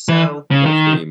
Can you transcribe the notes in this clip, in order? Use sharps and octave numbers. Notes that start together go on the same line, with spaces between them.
E3
C#3
D#3